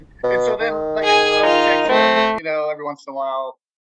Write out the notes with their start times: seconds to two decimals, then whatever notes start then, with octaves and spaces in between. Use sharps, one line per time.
0.23 B2
0.60 D#3
1.04 G#4 G#5
1.43 D#4 F4
1.89 A3 C4